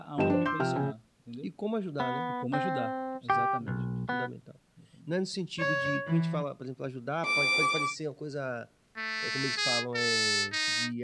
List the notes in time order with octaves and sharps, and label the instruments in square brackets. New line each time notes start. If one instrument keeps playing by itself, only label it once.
[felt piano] G1 G2 G3 D#5 G5 E7
D4 C5
C6 D6 E6 G6
C3 F3 G5 F6
C#3 G#5
[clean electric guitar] B3
C4
G4
B1
B3
[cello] C#5
E3
[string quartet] D6
[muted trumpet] A3
G#4
A4
D#4